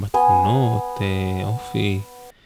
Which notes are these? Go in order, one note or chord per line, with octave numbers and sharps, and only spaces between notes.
B3 G#5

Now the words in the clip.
בתכונות, אה, אופי,